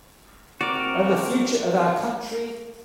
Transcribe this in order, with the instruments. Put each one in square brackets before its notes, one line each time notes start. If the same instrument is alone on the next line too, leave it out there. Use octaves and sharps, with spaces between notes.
[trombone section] C4 [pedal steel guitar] F#4 A#4 [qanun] D5